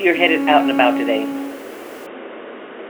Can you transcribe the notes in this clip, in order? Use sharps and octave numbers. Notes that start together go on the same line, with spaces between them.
C#4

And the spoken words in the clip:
you're headed out and about today,